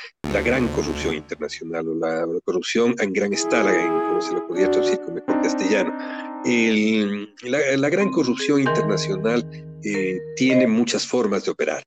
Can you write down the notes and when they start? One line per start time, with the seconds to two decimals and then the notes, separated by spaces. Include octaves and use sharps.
0.24 D2
3.35 E4 G#4
4.55 D4 F#4
5.28 C4 D4 D#4
8.01 C4
8.39 G#4
8.66 D#2 D#3 E3 A#4 G#5 C6
9.94 A#4
10.50 C5 D#5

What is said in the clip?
la gran corrupción internacional, o la, corrupción en gran escala, en como se lo podría traducir con mejor castellano. la, la gran corrupción internacional eh, tiene muchas formas de operar.